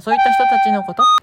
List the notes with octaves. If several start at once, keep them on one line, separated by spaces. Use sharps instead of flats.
G#5
G5
D#6